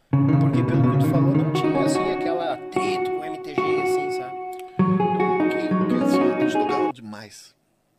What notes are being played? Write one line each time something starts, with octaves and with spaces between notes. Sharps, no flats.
C#3
D#3
C#3
B2
B2
C#3
B2
C#3
D#3
C#3
D#3
F#4
D#4
C#4
D#4
F#4
F#4
F#4
F#4
F#3
G#4
F#4
D#4
F#3
G#3
B3
C#4
F#4
D#4
D#4
G#4
F#4